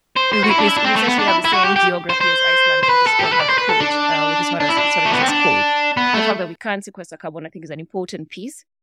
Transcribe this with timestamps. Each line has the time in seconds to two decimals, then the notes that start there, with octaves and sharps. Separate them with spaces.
0.17 C5
0.33 C5
0.44 F#4
0.50 E4
0.59 D4
0.68 E4
0.77 D4
0.85 C4
0.96 A3
1.07 B3
1.19 D4
1.28 E4
1.45 E4
1.53 F#4
1.64 G4
1.76 G4
2.10 C5
2.21 C5
2.83 C5
2.89 B4
3.07 A4
3.19 G4
3.23 A4
3.32 B4
3.40 D5
3.49 C5
3.58 B4
3.69 A4
3.80 D4
4.60 D4
4.69 E4
4.77 D4
5.05 A3
5.13 B3
5.21 C4
5.29 D4
5.97 B3
6.14 A3